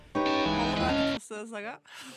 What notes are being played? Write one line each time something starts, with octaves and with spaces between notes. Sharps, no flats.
D#4 G4 B4 C#5
C#4 G5 A5
C2 E3 G#3
D#2 B3 E4 F4 B4 D#5
B2 C#4 D#5 F5 A5